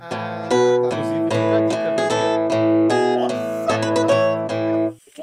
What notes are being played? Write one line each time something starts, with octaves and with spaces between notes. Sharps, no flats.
A2 E3
B2 B4
A2 E3
A2 E3 B4
A2 E3
G#4
A2 E3 A4
A2 E3
B2 G#4
A2 E3
A2 E3 A4
B4
B4
A2 E3 C#5
A2 E3